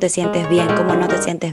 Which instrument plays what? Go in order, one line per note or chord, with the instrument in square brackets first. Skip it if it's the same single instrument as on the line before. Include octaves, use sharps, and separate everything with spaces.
[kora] G#3
C#5
A#2 A3 C#5 D5
G#3 C4 C#4 G5
D3 E3 G3 C4
G2 D#4 A#4